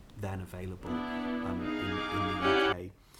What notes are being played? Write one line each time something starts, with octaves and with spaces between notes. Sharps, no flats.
B3 D4 E4
D#4 G#4 F5
D6
C#4 E4 G4 D5 F#5